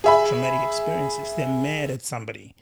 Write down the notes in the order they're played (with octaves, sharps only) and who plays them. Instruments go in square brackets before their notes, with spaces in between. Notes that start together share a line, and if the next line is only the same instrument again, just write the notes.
[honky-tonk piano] G#4 E5 B5